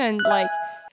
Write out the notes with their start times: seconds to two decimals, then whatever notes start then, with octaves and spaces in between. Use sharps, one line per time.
0.19 F#6
0.25 E5
0.31 G#5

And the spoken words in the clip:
And like,